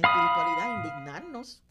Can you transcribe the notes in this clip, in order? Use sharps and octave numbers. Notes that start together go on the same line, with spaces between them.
F5 B5 D#6